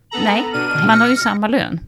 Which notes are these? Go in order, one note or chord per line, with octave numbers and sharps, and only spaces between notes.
B3 A4 A#5 F#7
B2 D4 F6 D#7
A#6 C#7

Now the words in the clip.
Nej, Nej, man har ju samma lön.